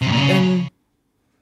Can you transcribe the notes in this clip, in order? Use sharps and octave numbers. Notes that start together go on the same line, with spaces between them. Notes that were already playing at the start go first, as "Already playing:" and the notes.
C3
F#2
A#2
C#3